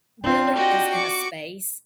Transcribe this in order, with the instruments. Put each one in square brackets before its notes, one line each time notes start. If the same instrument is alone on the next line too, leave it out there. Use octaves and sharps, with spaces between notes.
[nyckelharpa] C4 [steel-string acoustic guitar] D4 F4 [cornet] G5
[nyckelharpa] F#4 [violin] G4 D#5
[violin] C#6 D6